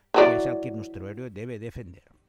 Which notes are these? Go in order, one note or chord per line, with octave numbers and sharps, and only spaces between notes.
E3 F#3 D5